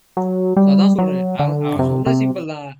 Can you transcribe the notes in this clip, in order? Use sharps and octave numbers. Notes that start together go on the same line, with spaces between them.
F#3
G3
F#3
D3
C3
C3